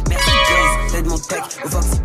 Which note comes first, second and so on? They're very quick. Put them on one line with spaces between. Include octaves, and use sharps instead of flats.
C#5 B5 C#6 D6 D#5